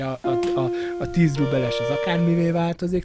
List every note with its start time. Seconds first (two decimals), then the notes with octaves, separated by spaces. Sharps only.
0.24 F4
1.35 A#4 D5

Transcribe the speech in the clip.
a, a, a, a tíz rubeles az akármivé változik,